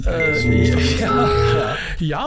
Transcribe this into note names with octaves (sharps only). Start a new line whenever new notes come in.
G#2 A4 C7
E2 A#2
A#2
C3
B3 G#4 E6
A#2 A#4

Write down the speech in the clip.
Kijk Eh, dat- ja, ja.